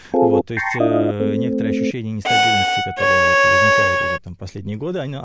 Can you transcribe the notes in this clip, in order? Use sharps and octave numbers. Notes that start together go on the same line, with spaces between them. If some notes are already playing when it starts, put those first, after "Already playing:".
C4 F4 G#4 A4
G5 A5 A#5 C6 C#6
D4 E4 F4 D#5
A3 C4
F#5
C#5